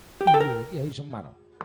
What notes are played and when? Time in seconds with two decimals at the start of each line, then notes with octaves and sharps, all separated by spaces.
0.21 G4
0.27 G5
0.34 A4
0.40 A#4